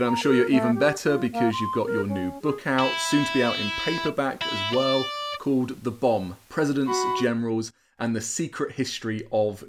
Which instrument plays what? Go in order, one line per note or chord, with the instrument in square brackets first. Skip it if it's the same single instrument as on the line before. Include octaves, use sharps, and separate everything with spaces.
[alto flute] A#5
A#4
A3
G4
F4
A#3
C6
A#4
C#4
G#4
[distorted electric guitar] E4
E4
D5
[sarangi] F#4 [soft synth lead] B5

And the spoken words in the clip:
I'm sure you're even better because you've got your new book out, soon to be out in paperback as well, called The Bomb Presidents, Generals, and the Secret History of